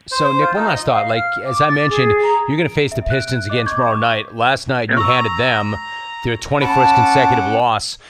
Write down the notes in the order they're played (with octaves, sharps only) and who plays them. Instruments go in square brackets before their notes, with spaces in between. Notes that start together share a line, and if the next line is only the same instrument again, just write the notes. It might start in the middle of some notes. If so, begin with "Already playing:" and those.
[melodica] C5
C5
F4
D#4
D#5
[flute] F5
F6
D6
A6
G#4
A#5
[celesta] D7
E5
F#6 D7
D#5 D6
C#6 D6 G6 G#6
[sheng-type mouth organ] A#5 [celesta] C#6 E6
[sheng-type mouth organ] C#4 F#5 D6 [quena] A5 [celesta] B5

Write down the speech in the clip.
So Nick, one last thought. Like as I mentioned, you're going to face the Pistons again tomorrow night. Last night you handed them their 21st consecutive loss.